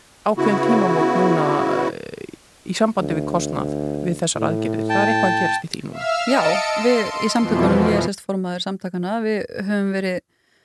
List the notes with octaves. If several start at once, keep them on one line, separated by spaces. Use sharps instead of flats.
C#3 B3 E4 F#4
D2
A2
G5 A5
E5 F5 E6 F6
D#5 A5 E6 C#7 D7
C6
F2 B2 E3 F3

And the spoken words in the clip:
ákveðin tímamót núna eh, í sambandi við kostnað við þessar aðgerðir. Það er eitthvað að gerast í því núna. Já, við í samtökunum, ég er sérst formaður samtakana, við höfum verið